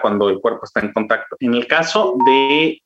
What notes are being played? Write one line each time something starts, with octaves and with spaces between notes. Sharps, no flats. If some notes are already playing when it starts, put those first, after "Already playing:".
F#4
A#5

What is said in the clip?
cuando el cuerpo está en contacto. En el caso de